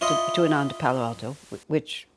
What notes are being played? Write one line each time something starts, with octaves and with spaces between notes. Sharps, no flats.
E4 F4 C#5 D#5